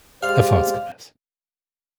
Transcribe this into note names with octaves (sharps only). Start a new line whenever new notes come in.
G#3 G4 C5 D5 F5